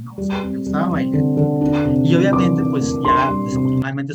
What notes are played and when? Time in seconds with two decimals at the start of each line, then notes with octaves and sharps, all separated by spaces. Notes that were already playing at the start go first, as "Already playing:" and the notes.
0.18 G3
0.42 C4
0.66 G3
0.89 C4
1.13 D3
1.37 D3
1.61 D4
1.85 C3
2.09 C3
2.33 E3 D6
2.56 D4
2.81 A#3
3.05 D4 C6
3.28 G3
3.52 C3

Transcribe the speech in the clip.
¿no? O sea, le gustaba bailar. Y obviamente, pues ya desafortunadamente